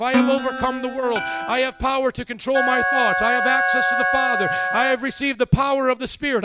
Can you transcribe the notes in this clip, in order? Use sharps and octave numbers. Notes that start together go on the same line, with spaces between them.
B3 C#4 D7
C4
E4 G5 F#6
C#5 F#5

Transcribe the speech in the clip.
I have overcome the world. I have power to control my thoughts. I have access to the Father. I have received the power of the Spirit.